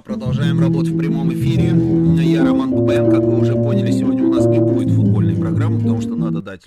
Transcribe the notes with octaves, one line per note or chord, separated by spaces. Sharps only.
A3
E1
E3
E3
E3
E3
A3
E3
E1
E2
E3
E3
E2
E4
C4
C4
A#2
A#2
E4
A#2
A#2
A#2
G3
C4
C4
E4
A#2
E4
C4
A1
G2
E3
E3
A1
A#3
A#3
A#3
E3